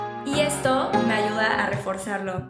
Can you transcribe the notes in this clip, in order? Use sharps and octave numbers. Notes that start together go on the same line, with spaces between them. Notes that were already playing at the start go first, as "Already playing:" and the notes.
Already playing: A#2 G#3 G#4
C#2 C#3 F#3
A#2 F3 G#3 G#4